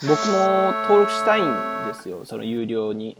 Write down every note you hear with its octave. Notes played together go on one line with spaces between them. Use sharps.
A3 C#5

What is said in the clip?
僕も登録したいんですよ、その有料に。